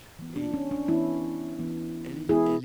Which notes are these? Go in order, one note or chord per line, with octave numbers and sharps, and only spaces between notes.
E3 B3
D4
C#4
D4
E3 B3 C#4 E4
E3 B3
E3 B3 E4 G#4